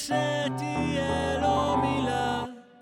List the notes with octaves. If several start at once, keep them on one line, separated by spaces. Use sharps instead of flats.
C3 F#5
C3
E2
E1
C3 G5
C6
B5
C3 A5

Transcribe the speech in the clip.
שתהיה לו מילה,